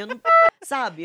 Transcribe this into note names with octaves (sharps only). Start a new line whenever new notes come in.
E5